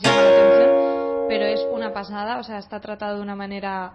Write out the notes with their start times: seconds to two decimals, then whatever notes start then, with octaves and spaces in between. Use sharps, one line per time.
0.04 C#4 F4 A#4 C#5